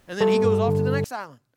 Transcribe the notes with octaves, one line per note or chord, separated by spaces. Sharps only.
G3 A4
G2
D3